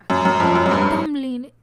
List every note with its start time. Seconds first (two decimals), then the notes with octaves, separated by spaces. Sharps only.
0.10 F#2
0.25 F#2
0.40 F2
0.55 F#2
0.66 F#2
0.71 G2